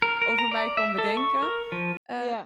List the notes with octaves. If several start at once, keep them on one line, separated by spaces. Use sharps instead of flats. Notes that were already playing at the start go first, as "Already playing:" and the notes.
A#4
A#4
A#5
D5
E5
A4
C#6
A#4
F3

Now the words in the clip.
over mij kon bedenken, eh, Ja.